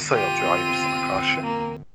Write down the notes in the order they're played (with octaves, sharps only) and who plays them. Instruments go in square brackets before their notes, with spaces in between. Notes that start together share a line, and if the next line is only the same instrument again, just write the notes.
[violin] F4 D#7 [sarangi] G4
[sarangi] C4
A#3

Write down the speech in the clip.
sayı atıyor Iverson'a karşı.